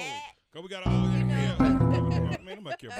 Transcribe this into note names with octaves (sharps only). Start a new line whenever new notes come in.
B1
F1 C4
E2 A#2 E3